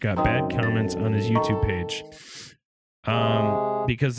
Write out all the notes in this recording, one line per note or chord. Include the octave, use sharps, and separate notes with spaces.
F#2 D#3 G#3 C4 A#5 D#6
A4 A6
D#3 D#5 A#5 C#6
C3 G#3 G#4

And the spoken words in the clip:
got bad comments on his YouTube page. Um, because